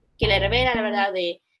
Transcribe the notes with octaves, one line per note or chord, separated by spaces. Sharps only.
A#1
A#3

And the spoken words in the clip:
que le revela la verdad de